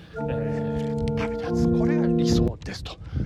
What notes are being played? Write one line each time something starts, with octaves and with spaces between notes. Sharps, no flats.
D3 A3 D4 A#4
G2 E3 A#3 F4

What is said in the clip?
えー、旅立つ。これが理想ですと